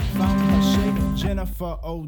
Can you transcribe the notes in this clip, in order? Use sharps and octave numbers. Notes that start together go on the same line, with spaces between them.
G3 C4